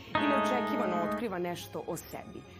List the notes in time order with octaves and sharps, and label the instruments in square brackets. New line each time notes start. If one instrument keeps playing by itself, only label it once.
[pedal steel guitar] G#3 A3 D#4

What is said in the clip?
i neočekivano otkriva nešto o sebi.